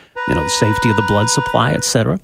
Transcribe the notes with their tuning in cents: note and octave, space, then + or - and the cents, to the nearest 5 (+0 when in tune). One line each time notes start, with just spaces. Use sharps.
B4 +0 A#5 +5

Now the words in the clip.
you know the safety of the blood supply, et cetera.